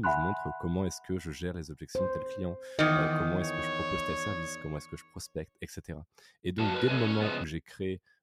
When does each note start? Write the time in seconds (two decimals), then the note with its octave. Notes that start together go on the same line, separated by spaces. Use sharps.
0.04 E5 F#5 G#5 B5 C6 F#6
1.95 C5
2.79 E2 D#3 D#5
3.39 C#5
6.59 G2 D4 F4 F#4 F5 A5
6.74 A#4 B4
6.88 A4 C#5 D5 E5 G#5
7.03 C#4 C#5
7.21 C#3 F3 G#3 B3